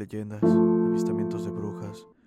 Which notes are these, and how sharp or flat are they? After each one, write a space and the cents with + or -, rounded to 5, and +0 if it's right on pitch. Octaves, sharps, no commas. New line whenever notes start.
F3 +5 A3 +10